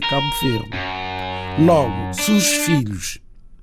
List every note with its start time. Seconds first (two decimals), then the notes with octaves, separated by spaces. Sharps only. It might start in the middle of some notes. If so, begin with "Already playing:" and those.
0.04 A#4
0.73 F#2
2.19 D4